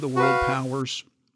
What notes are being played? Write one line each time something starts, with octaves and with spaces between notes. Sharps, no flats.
F#4 B4 F5